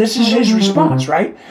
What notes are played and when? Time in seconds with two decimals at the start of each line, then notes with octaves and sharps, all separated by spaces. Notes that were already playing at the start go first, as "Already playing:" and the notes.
0.18 A#3
0.32 C4
0.47 A3
0.60 G3
0.75 E3
0.90 C3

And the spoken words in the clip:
this is his response, right?